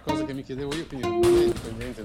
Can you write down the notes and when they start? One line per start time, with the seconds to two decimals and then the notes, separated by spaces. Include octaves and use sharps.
0.09 D#4
1.03 F4